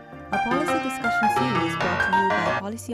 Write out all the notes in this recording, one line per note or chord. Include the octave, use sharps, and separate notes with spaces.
G5
F3
C4
F5
G#5
C3
E3
F#1
G6
A#5
G#2
B1